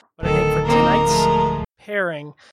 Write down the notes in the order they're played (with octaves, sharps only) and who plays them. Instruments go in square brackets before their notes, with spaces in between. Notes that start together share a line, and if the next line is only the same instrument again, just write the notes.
[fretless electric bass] D1 [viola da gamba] D#3 [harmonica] A4
[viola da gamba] A#3 C4 D#4 [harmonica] A#4
[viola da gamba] F3 G#3 A3